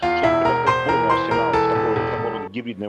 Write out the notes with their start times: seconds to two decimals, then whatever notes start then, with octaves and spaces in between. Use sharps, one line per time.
0.02 E2 F4 F5
0.23 E1 E4 E5
0.45 E1 A#4 A#5
0.67 E1 C5 C6
0.89 E3 A#4 A#5
1.10 E3 C5 C6
1.31 E1 A#4 A#5
1.53 E3 A4 A5
1.75 E1
1.96 E1
2.18 E1